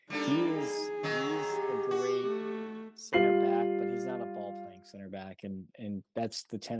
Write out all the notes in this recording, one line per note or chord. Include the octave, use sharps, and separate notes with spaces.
G3 A#3 D4 D#4 A4
G#4
D#3 F#3 D#4
G4
F#4
A3
G3 F4 C7 F#7